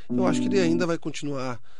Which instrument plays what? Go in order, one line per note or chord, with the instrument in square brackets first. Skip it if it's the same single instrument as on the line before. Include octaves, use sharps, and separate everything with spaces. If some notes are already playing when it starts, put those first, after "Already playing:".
[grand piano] B2
D4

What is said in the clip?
Eu acho que ele ainda vai continuar